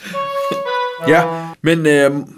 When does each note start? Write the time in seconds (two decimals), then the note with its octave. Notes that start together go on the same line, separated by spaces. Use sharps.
0.14 C#5
0.66 B4
1.01 E3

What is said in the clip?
Ja, men øh,